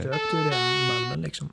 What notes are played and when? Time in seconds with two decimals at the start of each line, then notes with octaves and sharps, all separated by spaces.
0.12 A4
0.52 F#4